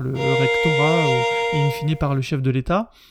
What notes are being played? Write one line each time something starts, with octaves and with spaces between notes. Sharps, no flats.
A#4 F5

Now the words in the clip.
le rectorat ou et in fine par le chef de l'État.